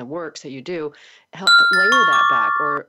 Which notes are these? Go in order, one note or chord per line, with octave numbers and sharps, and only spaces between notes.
F6
A6
C#6
D6